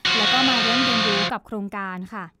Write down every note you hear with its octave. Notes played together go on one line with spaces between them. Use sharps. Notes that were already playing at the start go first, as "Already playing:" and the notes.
F3 F#4